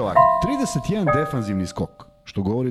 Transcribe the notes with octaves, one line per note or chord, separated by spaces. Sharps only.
E5 F5 B5 C6
C#5 D5 G5 D#6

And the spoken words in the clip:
ovako, 31 defanzivni skok, što govori